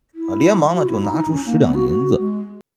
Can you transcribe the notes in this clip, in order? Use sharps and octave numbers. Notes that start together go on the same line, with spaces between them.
E4
F#4
E4
D#4
D#4
C#4
A#3
B3
F#4
F#4
G#3